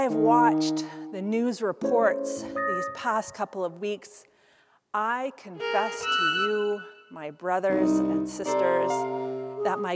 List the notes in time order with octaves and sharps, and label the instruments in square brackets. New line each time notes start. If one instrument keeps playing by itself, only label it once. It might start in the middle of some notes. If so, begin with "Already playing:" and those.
[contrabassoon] D#3
[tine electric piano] A3 C#4 E4 G#4 C5 C#5
C#5 D#6 A6 A#6
[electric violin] G#4 A#4
E6 F#6
[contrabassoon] C2 [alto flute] D#4
[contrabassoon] C3 [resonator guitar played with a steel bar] A4 C5 D5 [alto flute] A#5
[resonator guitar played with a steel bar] F5
[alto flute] G#4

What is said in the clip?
have watched the news reports these past couple of weeks, I confess to you, my brothers and sisters, that my